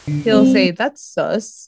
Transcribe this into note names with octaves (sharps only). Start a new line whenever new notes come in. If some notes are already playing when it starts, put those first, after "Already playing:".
D3
G3 C4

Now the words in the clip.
he'll say that's sus.